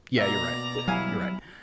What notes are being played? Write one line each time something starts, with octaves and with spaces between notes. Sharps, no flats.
B2 A#3 D5 E5 A#5
F#3 G3 E4 F5 G#5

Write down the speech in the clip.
Yeah, you're right. You're right.